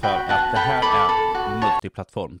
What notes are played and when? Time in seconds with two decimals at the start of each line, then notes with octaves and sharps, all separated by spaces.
0.03 F#4 G5 B5
0.29 F#4 F#5 A5
0.55 A4 G5 B5
0.82 A4 B5 D6
1.09 A4
1.34 F#4
1.62 C#5 A5 C#6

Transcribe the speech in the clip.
för är att det här är multiplattform.